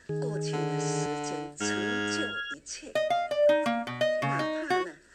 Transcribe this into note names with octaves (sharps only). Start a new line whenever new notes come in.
D#3 G#4
D3
G#2 F6 G#6
D#5
F5
D5
D#4
A#3
B2
D#5
C#3
D#4
F#4